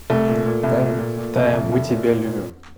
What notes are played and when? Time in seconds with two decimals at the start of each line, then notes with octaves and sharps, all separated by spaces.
0.10 C2 A3
0.27 A#2
0.46 A#2
0.63 C2
0.81 A#2
0.99 A#2
1.17 A#2
1.36 C2
1.53 C2
1.72 C2
1.89 A#2
2.07 A#2
2.25 A#2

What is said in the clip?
Тая Тая, мы тебя любим,